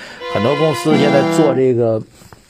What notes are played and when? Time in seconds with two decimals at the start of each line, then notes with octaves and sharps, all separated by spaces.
0.18 F4 B4
0.90 E3 G3 A#3 D4 F5 G5